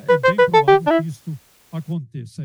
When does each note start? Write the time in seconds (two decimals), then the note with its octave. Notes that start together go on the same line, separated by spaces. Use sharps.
0.09 B4
0.24 C5
0.39 B4
0.54 A4
0.68 G4
0.86 D4
0.91 E4